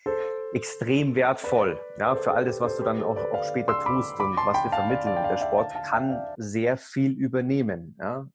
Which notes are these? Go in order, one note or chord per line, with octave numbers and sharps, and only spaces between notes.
A4 C5
B4 D5
B4
A4 C5
A4 C5
G4 B4
A4 C5
G4 B4
A4 C5
B4 D5
D5 F5
C6 E6
B5 D6
B5 D6
A5 C6
G5 B5
F5 A5
D5 F5
D5 F5
G5
D5 F5
E5 G5
F5 A5
F5 A5
E5 G5
D5 F5